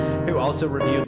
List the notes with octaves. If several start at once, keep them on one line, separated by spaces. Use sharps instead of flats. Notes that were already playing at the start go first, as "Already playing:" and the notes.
Already playing: F#1 F2 C3 D#3 D#5
C3 D#3 C#5